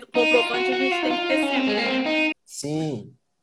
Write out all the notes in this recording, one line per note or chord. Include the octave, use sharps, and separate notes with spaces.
D#4
F4
F#4
F#4
F4
D#4
F4
D#4
C#4
C4
G#3
A#3
C4
D#4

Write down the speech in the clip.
comprovante a gente tem que ter sempre, né? Sim,